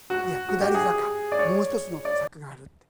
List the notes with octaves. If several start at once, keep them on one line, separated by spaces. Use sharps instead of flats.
F#4
F#4
G4
G#4
D5
C#5
D5